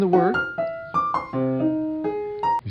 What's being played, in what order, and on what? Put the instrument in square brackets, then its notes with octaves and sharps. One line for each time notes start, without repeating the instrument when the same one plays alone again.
[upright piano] F#4
F6
E5
D6
C6
C3
D#4
G#4
A#5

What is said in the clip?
the Word. You